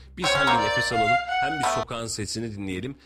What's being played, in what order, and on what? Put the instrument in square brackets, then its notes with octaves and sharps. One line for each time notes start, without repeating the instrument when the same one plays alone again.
[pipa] C4 [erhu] C#5
[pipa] C#4
A#3 C4
[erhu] D5
F5
F#5
[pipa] A3 B3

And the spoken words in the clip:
Biz hem bir nefes alalım hem bir sokağın sesini dinleyelim.